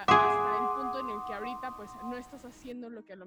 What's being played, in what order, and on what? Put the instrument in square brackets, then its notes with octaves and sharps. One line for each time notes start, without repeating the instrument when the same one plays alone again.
[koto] G#4 E5 [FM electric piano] F#5 C6 D#6 [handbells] D6